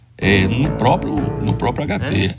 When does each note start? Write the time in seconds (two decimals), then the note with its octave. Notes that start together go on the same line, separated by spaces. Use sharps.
0.22 G#1 E2 D#3
0.64 A1 D3
1.17 A#1 A2